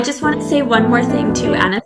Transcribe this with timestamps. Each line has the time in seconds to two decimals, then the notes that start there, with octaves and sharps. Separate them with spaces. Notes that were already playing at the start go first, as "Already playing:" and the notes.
Already playing: B3
0.22 G2 E3 A3
0.75 A2 F3 A3 B3
0.91 C4
1.10 D4
1.27 E2 B2 B3
1.44 D4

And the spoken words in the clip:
just want to say one more thing too, Anna.